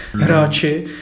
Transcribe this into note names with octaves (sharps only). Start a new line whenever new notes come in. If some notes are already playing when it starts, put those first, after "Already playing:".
G#2
D#3
D3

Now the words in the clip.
hráči.